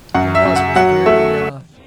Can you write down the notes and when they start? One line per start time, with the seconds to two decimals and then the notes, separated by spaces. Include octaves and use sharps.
0.14 F#2 F#5
0.35 E5
0.45 F#2
0.56 F#5
0.76 F#3 F#5
1.06 A3 E5